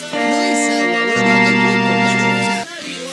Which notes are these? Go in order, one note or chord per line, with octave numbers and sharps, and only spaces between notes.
A#3 D4
B2 G3 A#4 F5 A5